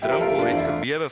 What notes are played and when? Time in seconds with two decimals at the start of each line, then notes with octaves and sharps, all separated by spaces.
0.02 F3 E4 G4
0.12 A#4
0.20 F4 A4
0.27 A3
0.38 D4 F4
0.51 E2
0.57 E4